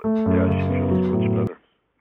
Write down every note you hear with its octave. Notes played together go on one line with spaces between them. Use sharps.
A3
F#2
C#3
B3
F#3
A2